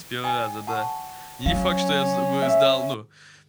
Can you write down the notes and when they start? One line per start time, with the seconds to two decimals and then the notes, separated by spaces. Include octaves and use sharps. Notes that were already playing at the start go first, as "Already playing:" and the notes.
0.24 D#5 G5 G#5
0.67 F#5 A5 C#6
1.46 F#3 C#4 F5
2.42 E5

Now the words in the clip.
С первого раза, да. И не факт, что я бы сдал, ну,